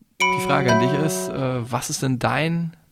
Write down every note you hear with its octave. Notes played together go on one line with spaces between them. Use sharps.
F#3 B5 C#7 D7
E5 B5 G6